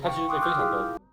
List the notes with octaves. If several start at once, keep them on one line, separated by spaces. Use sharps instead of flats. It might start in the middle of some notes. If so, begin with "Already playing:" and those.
F5 G5 C#6
G5 C6 D6 D#6 F#6
D6 F6 G6
E4 F4 G#4 F5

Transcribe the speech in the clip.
他其实被分享的